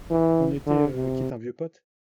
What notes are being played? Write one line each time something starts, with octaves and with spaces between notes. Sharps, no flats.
E3
D3
C3